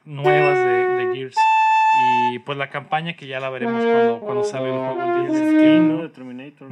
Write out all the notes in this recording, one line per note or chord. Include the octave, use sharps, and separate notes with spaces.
F#4
A5
A#3
G#3
C3
F4
D#4